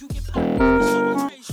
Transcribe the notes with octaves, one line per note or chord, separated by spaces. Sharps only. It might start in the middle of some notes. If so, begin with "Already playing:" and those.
E1
C3 A#4
G1
C#4